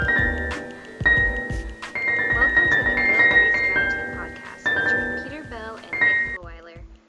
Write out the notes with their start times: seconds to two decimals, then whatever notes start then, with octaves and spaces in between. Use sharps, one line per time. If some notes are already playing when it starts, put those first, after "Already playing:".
Already playing: F6 G6
0.08 A#6
0.16 A6
1.06 A#6
1.95 C7
2.08 A#6
2.19 A6
2.30 A#6
2.41 A#6
2.57 A#6
2.72 A6
2.86 A#6
2.97 C7
3.09 C7
3.19 A#6
3.31 A#6
3.54 C7
3.76 G6
4.66 A6
4.76 G6
4.86 A6
5.93 C7
6.01 A#6